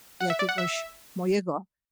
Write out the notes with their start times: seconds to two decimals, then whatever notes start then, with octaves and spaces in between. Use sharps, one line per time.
0.20 F#5
0.30 E5
0.39 D5
0.49 F#5
0.58 E5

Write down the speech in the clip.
jakiegoś mojego